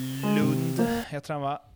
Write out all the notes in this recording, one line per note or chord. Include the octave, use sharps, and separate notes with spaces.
G#3
C3
A#3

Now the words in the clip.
Lund, jag tror han var,